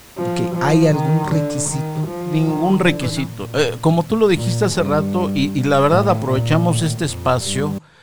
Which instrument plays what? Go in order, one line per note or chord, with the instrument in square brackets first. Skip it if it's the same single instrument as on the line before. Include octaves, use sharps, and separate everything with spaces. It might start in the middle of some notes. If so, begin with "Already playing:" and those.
[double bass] F3
F3
D#3
D3
D#3
F3
D#3
D3
A#2
A#2
G2
A2
A#2
A2
F2
G2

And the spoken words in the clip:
Ok, ¿hay algún requisito? Ningún requisito. Eh, como tú lo dijiste hace rato, y, y la verdad aprovechamos este espacio